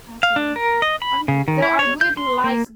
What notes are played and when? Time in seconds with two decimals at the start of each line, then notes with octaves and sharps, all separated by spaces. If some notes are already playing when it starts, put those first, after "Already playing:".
0.23 F5
0.36 D4
0.56 A#4
0.82 D#5
1.02 B5
1.28 C#3
1.48 D#3
1.62 E4
1.79 C#5
2.01 G6
2.17 C6
2.44 A#3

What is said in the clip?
personality. I'm gonna go. Though with I doesn't would like exist.